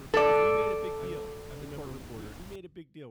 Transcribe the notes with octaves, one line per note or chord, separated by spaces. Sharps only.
A4 D5